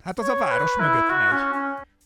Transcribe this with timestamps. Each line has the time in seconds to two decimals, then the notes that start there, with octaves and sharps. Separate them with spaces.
0.22 C#5
0.47 C#5
0.51 B4
0.80 E4
1.10 F#4
1.32 C#4
1.54 C#4